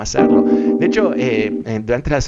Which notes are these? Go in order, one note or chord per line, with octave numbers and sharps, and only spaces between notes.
A#3 B3 D4 D#4 G4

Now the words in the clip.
hacerlo. De hecho, eh, durante las